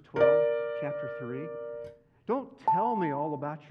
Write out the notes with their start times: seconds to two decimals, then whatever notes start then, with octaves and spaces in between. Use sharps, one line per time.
0.16 A#4 D5
2.68 A5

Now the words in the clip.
12, chapter 3. Don't tell me all about